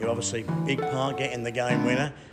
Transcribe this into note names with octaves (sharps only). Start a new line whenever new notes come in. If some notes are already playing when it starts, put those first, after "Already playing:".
G2
D2 E3
A4 F#5
D3 A3 B3 C4 D4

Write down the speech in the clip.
You obviously big part getting the game winner